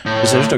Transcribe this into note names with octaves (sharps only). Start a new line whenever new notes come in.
A2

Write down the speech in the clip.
J'essaie juste de